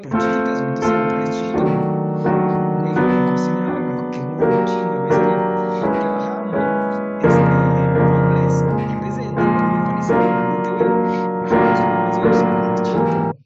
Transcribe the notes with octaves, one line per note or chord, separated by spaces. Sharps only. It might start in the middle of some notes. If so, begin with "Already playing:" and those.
A3 C4 F4 A4
A3 C4 F4 A4
D#3 F#3 A3 D4 F#4
D#3 F#3 A3 D4 F#4
F#3 B3 D4
F#3 B3 D4
F#3 A#3 D4 G4
F#3 A#3 D4 G4
G#3 C#4 E4 G#4 B4
G#3 C#4 E4 G#4 B4
F2 C#3 F3 A#3 D4
F2 C#3 F3 A#3 D4
A#2 F3 G#3
A#2 F3 G#3
F#3 A#3 D4 F4
F#3 A#3 D4 F4
A2 F#3 A#3 D4 F4
A2 F#3 A#3 D4 F4
G#2 E3 G3 A#3